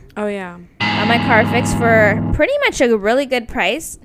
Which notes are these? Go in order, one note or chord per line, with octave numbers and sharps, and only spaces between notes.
E2 G#2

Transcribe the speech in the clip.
Oh yeah. Got my car fixed for pretty much a really good price.